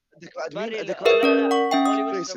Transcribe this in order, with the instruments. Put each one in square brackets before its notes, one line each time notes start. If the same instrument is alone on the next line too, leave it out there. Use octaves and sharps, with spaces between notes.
[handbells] G#4 A#4 B4 E5
C#4 A#4 D5
F#5 C#6
C#4 E5 G5
D#6